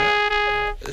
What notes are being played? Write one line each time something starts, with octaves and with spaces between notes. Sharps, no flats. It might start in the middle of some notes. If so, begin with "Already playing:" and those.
Already playing: G#4
G#4